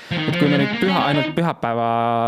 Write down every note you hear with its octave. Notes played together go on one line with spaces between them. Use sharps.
F3
D#3
F3
F3
G#3
A#3
C#4
C#4
D#4